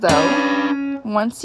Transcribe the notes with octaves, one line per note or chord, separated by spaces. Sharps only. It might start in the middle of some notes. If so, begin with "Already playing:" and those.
C#4 D4 B4